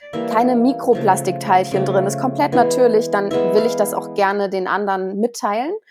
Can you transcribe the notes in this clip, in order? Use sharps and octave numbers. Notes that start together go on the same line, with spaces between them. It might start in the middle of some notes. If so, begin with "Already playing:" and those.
Already playing: D5
E3 G3 A#3 E5
C#3 F3 A3
C#3 F3 A3
E3 G#3 B3
E3 G#3 B3 E5
F5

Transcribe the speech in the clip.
keine Mikroplastikteilchen drin, ist komplett natürlich, dann will ich das auch gerne den anderen mitteilen